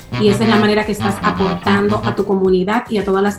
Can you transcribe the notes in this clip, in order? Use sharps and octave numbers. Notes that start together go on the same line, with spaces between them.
B2
B2
A#2
A2
F2
F#2
F2
G#2
A2
A#2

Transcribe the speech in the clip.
y esa es la manera que estás aportando a tu comunidad y a todas las